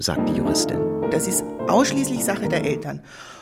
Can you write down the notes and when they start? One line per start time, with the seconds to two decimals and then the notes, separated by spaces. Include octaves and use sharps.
0.16 F2 C3 G3 A#3 D#4
0.45 D2 D3 A3 D#4
0.59 F4
0.73 F2 D#3 A3 A4
1.02 C2 A#2 A3 A#4
1.31 D2 D3 A3
1.58 C2 A#2 A3 C5
1.87 D2 D3 G3
2.16 C2 A#2 A3
2.44 F1 D#2 D#3 A3 A#4
2.59 A4